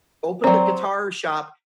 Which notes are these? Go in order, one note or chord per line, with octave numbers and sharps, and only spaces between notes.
F#3 C4 D5 G5 A#5